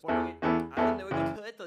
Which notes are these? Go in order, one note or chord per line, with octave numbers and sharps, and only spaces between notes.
E2 E3 B3 E4 A4
E2 E3 B3 E4 A4
E2 E3 B3 E4 A4
F#1 E3